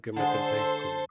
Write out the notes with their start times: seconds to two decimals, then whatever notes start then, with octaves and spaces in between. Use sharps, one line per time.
0.16 D3 G#3 A4 C5
0.58 E5